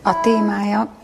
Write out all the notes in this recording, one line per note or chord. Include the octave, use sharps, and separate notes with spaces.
E4